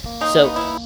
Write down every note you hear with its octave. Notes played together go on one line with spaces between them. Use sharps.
G#3 D#4
B3
E4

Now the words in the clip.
So,